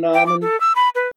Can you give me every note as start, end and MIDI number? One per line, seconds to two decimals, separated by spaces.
0.14 0.26 79
0.27 0.36 86
0.41 0.59 69
0.60 0.73 88
0.76 0.89 83
0.95 1.08 71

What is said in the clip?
Namen.